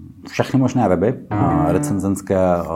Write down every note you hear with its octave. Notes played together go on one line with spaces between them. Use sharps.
G#2
C#3
D3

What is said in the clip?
všechny možné weby, recenzenské,